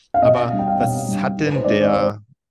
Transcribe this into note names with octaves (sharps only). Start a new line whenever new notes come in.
F5
B2 D#5
G3 D4 F5
G5
F5
B2 F5
G3 D4
G#2
B4
C5
D#3 G#3 D4 D5
D5
C5